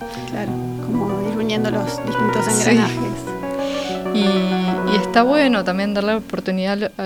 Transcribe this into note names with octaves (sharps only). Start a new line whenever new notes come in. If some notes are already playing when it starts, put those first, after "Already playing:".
A#3 G5
B2
E4
B2
E3
D4
E3 B5
B3 D5
D4 A#4
B2
B2
D4
C#4 A#4
C#5
B2 B4
B4
B2 A#4
A#4
F#3
A#4
B2
B2
E4
E4
C#4
F#3 B4
C#4 C#5
C#4 D5
D4 D5
F#5
F#3
E5
F#3 D5
C#5
F#3 D5
E4 E5
F#3 F#5
F#3 E5
B4
F#3
B4
A#3 A#4
A#3
C#4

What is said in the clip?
Claro, como ir uniendo los distintos engranajes. Y, está bueno también darle oportunidad